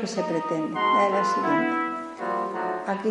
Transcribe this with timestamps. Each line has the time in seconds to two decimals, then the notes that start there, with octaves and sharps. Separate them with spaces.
0.17 D#4 D#5
0.75 B2 G#3 F#4 F#5 A#5 C6
1.11 F4 A4 B4
1.43 B3 E4
2.19 F3 G3 A#3 C4 F4 F#4
2.52 F3 F#3 A3 D4 D#4 F#4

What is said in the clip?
que se pretende. La siguiente. Aquí